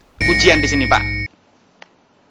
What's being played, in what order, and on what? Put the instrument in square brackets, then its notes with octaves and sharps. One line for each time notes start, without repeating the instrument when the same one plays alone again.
[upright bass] A#1 G#2 [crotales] A#6 C#7 D7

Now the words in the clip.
ujian di sini Pak.